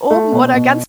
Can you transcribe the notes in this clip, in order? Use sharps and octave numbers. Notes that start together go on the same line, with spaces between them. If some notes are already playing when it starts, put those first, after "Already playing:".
A3
B2
B2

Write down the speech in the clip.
oben oder ganz